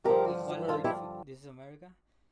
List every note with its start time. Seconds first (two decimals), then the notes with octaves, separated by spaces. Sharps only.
0.04 G2 D3 F3 G4 A#4
0.68 F4 A4
0.84 E4 G4